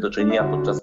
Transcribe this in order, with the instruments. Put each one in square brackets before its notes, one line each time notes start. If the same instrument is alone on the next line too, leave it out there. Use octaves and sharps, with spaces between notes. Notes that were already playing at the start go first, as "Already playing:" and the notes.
[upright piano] D4
E4
D3 G3 C#4 F#4